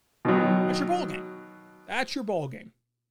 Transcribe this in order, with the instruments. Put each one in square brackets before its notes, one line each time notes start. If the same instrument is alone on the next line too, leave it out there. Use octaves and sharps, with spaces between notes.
[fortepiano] B2 D#3 F#3